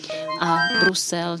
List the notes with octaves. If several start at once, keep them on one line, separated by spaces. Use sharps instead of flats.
D#5
C6
G#5 B5 E6
F5 G6 A#6
A3 B3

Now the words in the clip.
a Brusel